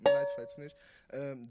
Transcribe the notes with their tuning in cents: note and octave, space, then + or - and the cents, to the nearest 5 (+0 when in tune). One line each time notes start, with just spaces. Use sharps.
C#5 +40 A#5 +0